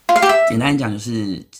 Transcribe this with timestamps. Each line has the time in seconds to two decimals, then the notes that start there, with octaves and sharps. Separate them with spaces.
0.09 F4
0.16 F5
0.22 G4
0.29 E5